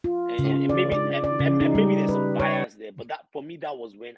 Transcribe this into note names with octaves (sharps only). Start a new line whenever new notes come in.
F4
C#3
D5
D5
D5
C#3
D#4
G3
B4
C#5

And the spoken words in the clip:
And, So- and, maybe so, yeah. and, and, and maybe there's some bias there, but that for me that was when